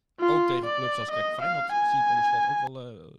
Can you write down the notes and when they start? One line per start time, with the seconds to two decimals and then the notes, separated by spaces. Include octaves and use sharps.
0.20 F4
0.65 D5
1.11 D#5
1.42 F5
1.72 G#5